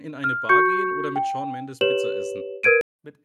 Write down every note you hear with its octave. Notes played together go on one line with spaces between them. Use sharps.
F6
F#4 C#6 G6 C#7
G5
G4 B4 C#5 E7 F#7
A#4 B4 G#6 D7 D#7